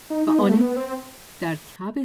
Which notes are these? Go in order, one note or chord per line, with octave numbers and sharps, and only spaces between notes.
D#4
D#4
B3
A3
B3
C4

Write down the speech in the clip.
و آنت در تب